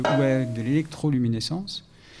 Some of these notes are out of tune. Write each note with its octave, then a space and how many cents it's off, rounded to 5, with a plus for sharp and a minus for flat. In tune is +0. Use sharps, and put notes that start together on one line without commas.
D#4 +40